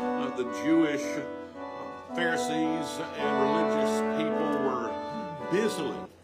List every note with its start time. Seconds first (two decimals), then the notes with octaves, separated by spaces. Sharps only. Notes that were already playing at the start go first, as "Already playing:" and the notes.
Already playing: B3 D4 F#4 C#5 F#5 A5
0.44 D4 F#4 B4 F#5
0.99 B3 E4 B4
1.54 C#4 F#4 B4 D5 A5
2.08 B3 G#4 B4 E5
2.64 D4 A4 E5 G#5
3.18 A3 F#4 B4 D5 F#5 A5
3.73 D4 F#4 C#5 E5
4.29 B3 D4 G#4
4.84 D4 A4 D5 A5
5.38 F#3 D4 G#4 B4 D5 A5